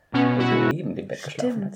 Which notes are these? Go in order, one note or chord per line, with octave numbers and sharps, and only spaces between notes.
B2 B3 C#4
E4 F#4
G#3